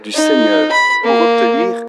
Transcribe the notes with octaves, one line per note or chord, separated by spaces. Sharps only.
D#4
B5
A#3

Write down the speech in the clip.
du Seigneur pour obtenir